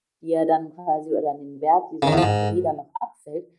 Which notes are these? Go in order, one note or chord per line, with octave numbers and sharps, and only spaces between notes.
C#3
D#3
E2
F3
G#2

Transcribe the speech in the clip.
die ja dann quasi oder an den Wert, die so eine Batterie dann noch abfällt,